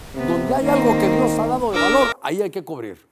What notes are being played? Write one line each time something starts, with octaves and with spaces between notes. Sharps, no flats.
C3 B3
D#3 A#3 C4
D4 A#4 D6 E6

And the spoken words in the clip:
donde hay algo que Dios ha dado de valor, ahí hay que cubrir.